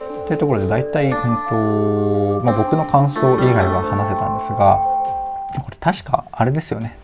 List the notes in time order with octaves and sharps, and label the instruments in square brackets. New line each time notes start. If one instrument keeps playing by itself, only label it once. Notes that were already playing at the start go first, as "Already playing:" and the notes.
Already playing: [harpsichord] C4 [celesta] A4 D5
[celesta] D4
A4
D4
A4
D5
F5
[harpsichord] D4 [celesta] D6
[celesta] D6
F5
G4
G4
G4
F5
D6
[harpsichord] C4 [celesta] D4
[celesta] D4
D4
D4
[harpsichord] A3 [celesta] F4
[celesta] A5
[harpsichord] G3
[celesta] F4
[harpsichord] A3
[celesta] D4
C5
G5
C6
C5
G5
G5
C5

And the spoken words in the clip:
というところで大体、うんとまあ、僕の感想以外は話せたんですがこれ確かあれですよね。